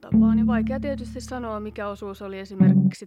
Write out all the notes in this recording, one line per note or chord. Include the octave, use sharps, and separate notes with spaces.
D1 A3
C#3 F#3 G3